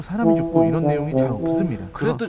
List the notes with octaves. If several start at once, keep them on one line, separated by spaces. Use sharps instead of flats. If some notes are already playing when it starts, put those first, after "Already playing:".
E3
E3
D3
C3
E3